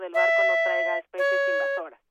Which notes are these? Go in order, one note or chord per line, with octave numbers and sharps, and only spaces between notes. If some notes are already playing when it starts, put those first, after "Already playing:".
E5
C#5